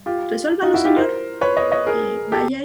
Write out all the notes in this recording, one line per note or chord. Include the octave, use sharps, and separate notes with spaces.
F4 G4
D#4 F4
E4 F#4
F4 G4
A#4 C5
B4 C#5
C#5 D#5
C#5 D#5
G#4 A#4
G4 A4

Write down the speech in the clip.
resuélvalo, señor. eh, vaya